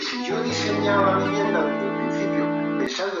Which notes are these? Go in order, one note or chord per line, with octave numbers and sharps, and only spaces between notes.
B3
E3
G#2
D4
B3
E3
D4
A3